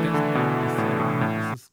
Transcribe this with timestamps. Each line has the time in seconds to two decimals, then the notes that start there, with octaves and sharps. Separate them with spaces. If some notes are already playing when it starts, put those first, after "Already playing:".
Already playing: E3 A3 D4
0.14 D3
0.35 B2
0.78 A2
1.00 A2
1.21 A2